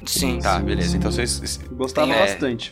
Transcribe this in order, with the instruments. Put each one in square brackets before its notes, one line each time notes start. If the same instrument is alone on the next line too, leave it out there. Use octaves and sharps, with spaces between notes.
[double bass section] C#2 [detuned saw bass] F3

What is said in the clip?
Sim. Tá, Sim, beleza. sim. Então vocês... Gostava É, bastante.